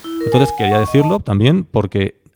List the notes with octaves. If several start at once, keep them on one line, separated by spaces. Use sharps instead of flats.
E4
A#4
G#5
F#5
C#6
D#5
A5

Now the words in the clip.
Entonces quería decirlo también porque